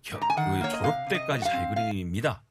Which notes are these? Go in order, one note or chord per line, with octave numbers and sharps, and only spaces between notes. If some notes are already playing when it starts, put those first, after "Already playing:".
G#2
A#5
G#5
D#3 F#5
A#3 C#5
D#5
C3 F5
C3
D#5
F#3
F#5
F5
C4
F5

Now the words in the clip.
겨- 그 졸업 때까지 잘 그립니다.